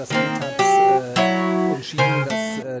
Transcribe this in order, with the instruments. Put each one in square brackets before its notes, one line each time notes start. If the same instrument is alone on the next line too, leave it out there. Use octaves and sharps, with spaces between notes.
[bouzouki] D#3 A#3 C4
C#4
F#3 G4
F#3 E4 C#5
C#3 A#4 C5 G#5
A3